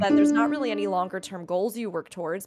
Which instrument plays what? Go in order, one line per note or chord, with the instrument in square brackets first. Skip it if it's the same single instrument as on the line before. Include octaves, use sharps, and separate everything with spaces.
[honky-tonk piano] D4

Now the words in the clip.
then there's not really any longer term goals you work towards.